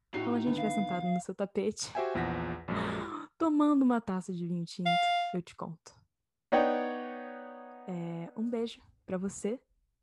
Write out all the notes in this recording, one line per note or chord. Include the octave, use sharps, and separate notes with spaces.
A2 D#4 F#4 C7
D2 D#3 B3
F5
F#4 G4 C5 E5 G5 G#5
A#1 E2 F3 F#5 A#6 B6
A#1 F#2 G#3
F5
B3 D#4 C#5 D5 F#5 G5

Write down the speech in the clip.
quando a gente estiver sentado no seu tapete, tomando uma taça de vinho tinto, eu te conto. É, um beijo para você